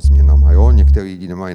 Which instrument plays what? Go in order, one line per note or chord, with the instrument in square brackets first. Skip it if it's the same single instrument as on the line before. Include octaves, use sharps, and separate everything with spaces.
[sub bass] C#2